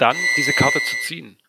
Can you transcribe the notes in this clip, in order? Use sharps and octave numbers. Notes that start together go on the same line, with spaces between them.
B6 C7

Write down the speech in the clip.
dann diese Karte zu ziehen.